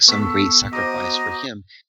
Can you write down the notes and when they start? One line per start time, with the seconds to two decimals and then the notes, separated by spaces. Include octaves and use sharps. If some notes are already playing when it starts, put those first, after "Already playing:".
0.08 B3 A4 C#6 E6 B6
0.73 F#4 C5 D#5 A#5 D6